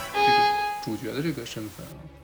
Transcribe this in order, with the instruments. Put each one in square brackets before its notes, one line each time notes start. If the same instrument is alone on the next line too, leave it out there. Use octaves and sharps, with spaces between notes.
[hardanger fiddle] G#4